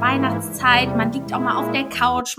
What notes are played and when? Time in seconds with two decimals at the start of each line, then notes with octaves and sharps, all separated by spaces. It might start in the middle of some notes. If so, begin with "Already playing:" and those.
Already playing: G#2 E3 A#3 E4
0.51 E2 C3 G3
1.20 A#2 G#3 E4
1.88 E2 E3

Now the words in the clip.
Weihnachtszeit, man liegt auch mal auf der Couch,